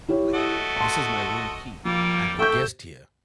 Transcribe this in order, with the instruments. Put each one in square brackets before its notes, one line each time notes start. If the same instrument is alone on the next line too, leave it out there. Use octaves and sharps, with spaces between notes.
[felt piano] E4 G4 C#5
[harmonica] A3 F#4 D#5
[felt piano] A5 C6
[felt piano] F3 [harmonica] G3 A#3
[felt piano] A4 C#6 G6 [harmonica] E5 G5